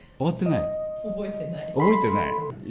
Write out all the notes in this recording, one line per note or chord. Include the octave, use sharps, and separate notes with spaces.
D#5
A4 B5 C6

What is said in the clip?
終わってない？覚えてない。覚えてない？